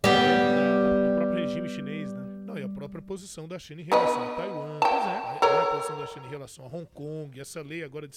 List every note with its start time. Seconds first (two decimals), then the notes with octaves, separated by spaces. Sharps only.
0.04 G3 B3
3.92 B3 B4 D#5
4.82 G5 A5
5.42 A4 A#4 C#5